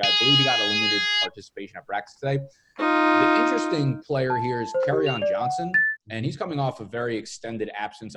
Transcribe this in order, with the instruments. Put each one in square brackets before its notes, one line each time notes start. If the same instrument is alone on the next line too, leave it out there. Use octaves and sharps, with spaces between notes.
[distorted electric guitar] G#4
[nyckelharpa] D#4 F4
[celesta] A5
C5
G4
F7
D5
F#5
A6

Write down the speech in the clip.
I believe he got a limited participation at practice today. The interesting player here is Kerryon Johnson and he's coming off a very extended absence.